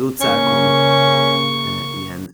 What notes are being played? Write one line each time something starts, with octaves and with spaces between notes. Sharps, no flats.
C#3 A#3 C#4 C#6